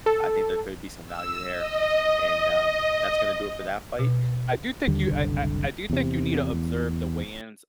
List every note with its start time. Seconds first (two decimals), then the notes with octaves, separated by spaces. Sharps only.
0.06 A4
1.06 E6
1.50 D#5
3.99 B2
4.87 D#2 D3 G3
5.09 F#1 C2 D3
5.90 E2 C3
6.53 E2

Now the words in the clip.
I think there could be some value there and um, that's going to do it for that fight. I do think you, I, I, I do think you need to observe the weigh-ins